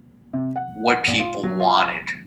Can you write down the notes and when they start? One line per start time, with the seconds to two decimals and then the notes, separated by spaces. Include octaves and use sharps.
0.33 C3
0.56 F#5
0.88 F#5
1.08 A#1
1.19 F4
1.43 F#3
1.60 F4